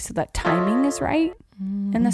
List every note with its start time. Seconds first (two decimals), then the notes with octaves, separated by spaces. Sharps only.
0.45 F4 A4 C#5 D#5 E5